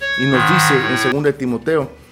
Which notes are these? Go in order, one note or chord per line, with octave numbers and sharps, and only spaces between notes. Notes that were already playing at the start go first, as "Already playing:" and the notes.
Already playing: C#5
G#2 D#3
A2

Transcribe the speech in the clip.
y nos dice en 2 de Timoteo,